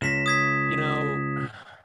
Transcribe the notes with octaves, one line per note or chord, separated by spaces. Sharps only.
C#2 A#6 B6 E7
D#6 G#6 B6